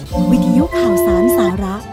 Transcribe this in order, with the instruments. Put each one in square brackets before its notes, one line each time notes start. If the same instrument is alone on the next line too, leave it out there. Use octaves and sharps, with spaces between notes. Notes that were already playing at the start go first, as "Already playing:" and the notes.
[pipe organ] F3 F#3 A#3 D4
F4 E5